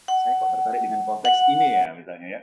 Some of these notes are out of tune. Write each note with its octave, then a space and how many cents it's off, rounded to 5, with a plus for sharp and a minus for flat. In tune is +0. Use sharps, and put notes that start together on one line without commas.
F#5 +20
F#5 -5